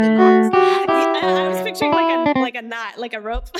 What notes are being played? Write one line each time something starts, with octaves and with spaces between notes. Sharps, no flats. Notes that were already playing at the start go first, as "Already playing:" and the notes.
Already playing: A3
F#4
F#4 G4
E4 G4
F#3 F#4
D4
E4
D4
C4